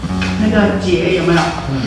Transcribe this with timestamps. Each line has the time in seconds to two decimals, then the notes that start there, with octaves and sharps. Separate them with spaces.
0.03 E2
0.09 F#2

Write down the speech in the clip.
那个结有没有？